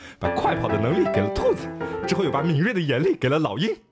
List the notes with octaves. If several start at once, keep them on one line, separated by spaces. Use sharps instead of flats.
F2 D5
E3
F2 E5
G3
E5
G3 D5
F2
E3
F2 A#4
A4
F3 G4
F2
A#4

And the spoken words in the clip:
把快跑的能力给了兔子，之后又把敏锐的眼力给了老鹰。